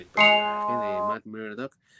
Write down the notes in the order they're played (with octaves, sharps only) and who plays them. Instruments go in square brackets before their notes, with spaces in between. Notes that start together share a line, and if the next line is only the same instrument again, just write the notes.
[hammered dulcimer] G#3 [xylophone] C7 C#7 F7